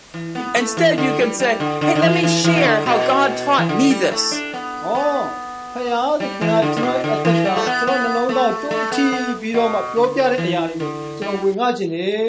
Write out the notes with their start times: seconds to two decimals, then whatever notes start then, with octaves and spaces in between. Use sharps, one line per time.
0.14 E3
0.35 B3
0.56 A3
0.77 E3
0.98 D3
1.19 G3
1.40 G3
1.60 D3
1.81 D3
1.95 D3
2.02 E3
2.23 E3
2.44 E3
2.56 B2
2.65 D3
2.86 B2
3.58 E3
3.69 D3
3.90 G3
4.11 A3
4.31 D4
4.54 B3
4.95 B3
6.20 G3
6.41 E3
6.62 D3
6.77 D3
6.83 B2
7.04 D3
7.25 E3
7.45 G3
7.56 A3
7.67 B3
7.87 B3
8.29 A3
8.71 A3
8.92 B3
9.12 B3
9.54 B2
9.96 D3
10.38 E3
10.80 D3
11.22 G3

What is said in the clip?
Instead, you can say, hey, let me share how God taught me this. ဟောဖယားသခင်ကကျွန်တော်ရဲ့အသက်တာကျွန်တော်နှလုံးသားကိုတိုးထီပြီးတော့မှပြောပြတဲ့အရာတွေကို ကျွန်တော်ဝင်ငှခြင်းလေ